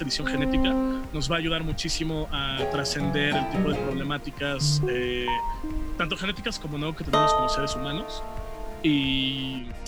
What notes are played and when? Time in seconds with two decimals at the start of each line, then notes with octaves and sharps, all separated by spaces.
0.22 C4
2.57 E2 D4 G#4 A4 C#5 G5
3.00 E3 F#3
3.30 D2 C3 E4 G5 A5
3.54 B2 F#3 G3
3.73 A#2 C#3 F4 C5 F5
3.91 F3
4.61 D3
4.83 F#4
5.28 A#5
5.64 D#4
7.13 A3 D#5